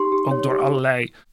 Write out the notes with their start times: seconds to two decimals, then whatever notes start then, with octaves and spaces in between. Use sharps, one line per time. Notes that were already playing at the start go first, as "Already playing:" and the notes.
Already playing: D#4 G4 C6
0.12 G4
0.31 C#5
0.51 G4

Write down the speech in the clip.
ook door allerlei